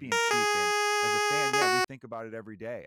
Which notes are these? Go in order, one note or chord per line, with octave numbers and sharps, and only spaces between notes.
A#4
G#4
G#4
F#4